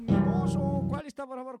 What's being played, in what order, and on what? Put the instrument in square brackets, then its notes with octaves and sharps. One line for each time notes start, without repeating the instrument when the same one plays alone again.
[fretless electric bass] C2 F#2 E3 G3